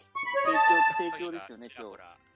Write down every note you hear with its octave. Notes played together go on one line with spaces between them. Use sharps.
C#6
B5
C#5
D#5
A5